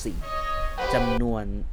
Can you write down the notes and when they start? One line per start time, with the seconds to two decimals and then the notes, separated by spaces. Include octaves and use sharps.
0.21 C#5 D#5
0.78 G4 B4 C5 F#5 G5 B5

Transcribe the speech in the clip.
64จำนวน